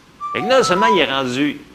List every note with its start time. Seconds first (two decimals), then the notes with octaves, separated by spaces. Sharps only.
0.20 D6
0.38 F#5
0.58 E6
0.76 B5
0.96 C#5